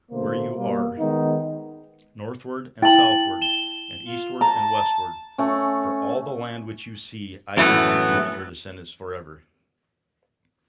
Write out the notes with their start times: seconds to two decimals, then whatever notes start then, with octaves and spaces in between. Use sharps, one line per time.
0.11 B2 D3 A3 A#3 C5
0.56 B2 G3 A#3
0.99 D#3 G#3 B3 D#4
2.82 E4 G5 A5 A6 F#7
3.42 E7 G7
4.05 F4
4.41 A5 A#5
5.38 A3 C#4
7.57 F#2 A2 E3 G#3 A3 B3